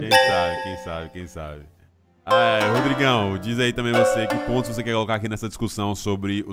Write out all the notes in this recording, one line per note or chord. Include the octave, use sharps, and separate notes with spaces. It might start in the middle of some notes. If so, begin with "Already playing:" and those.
C5 G5 A5 G#6 A#6 F#7
C5
B3 C4 A#4
D#3 D4 E4
C5 C#5 E5 F#5
D4